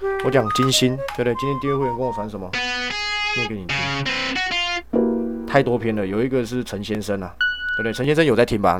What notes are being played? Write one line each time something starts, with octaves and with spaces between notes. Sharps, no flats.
G4
D#6
D#5
C#5
G#5
C6
D6
A#5
A#5
B3 B4
G#4
C#3
C4 B4
F#4
F4
A#3 E4 F#4 G4 A#4 B4
F#6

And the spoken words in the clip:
我讲金星，对不对？今天订阅会员跟我传什么？念给你听。太多篇了，有一个是陈先生啊，对不对？陈先生有在听吧？